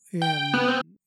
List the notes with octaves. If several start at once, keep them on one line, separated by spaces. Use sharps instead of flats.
G5
B3
C4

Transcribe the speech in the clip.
em,